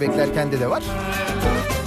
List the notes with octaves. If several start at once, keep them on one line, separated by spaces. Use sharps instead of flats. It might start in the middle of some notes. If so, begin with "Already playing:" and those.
A2 G#3 D4 F#4
F#3 B3 F#4 A4